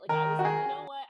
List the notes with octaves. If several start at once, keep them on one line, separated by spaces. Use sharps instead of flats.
D#3 A#4
F#4
G#4